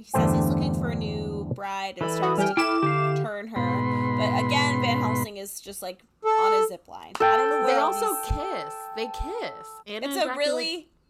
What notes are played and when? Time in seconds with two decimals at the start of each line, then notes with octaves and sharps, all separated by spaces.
0.14 E2 G2 D3 A3 C5 G5
2.01 E3 A4 D5 B5
2.22 F#4 D#6
2.38 G3 G4 G5 G#5 F6
2.57 E4 A4 G5 D6 E7
2.83 D3 G4 F5
3.56 G#2 B2 B3 B5 C6
6.25 A4
7.20 A4 G5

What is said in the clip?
He says he's looking for a new bride and starts to turn her. But again, Van Helsing is just like on a zip line. I don't know where They also these- kiss. They kiss. Anna It's a Dracula really